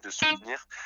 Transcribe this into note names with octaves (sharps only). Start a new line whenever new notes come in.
D#4